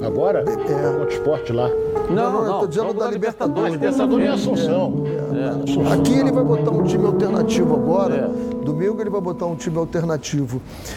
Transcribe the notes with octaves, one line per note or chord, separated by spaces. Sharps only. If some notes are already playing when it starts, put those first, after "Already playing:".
Already playing: G#4
A4
G#4
G4
F#4
G#4
A#4
A4
G#4
D4
C#4
C4
B3
A3
G#3
G3
C#3
D3
C#3
C#3
D3
D#3
C#3
D3
D#3
F3
F#3
G3
A3
A#3
B3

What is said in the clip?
Agora? É. Contra o esporte lá. Não, não, não, eu estou dizendo da, da Libertadores. Libertadores é Assunção. É, é. Assunção. Aqui ele vai botar um time alternativo agora. É. Domingo ele vai botar um time alternativo.